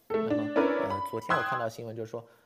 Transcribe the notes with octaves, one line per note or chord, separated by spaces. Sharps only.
A3 A4
D4
C#4 D4 E4 A#4 B4 D5
B5
G5 C6 D#6 E6 F#6 G#6